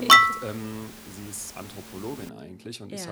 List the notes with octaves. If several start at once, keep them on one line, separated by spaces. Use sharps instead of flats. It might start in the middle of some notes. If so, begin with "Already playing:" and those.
C#6 E6 B6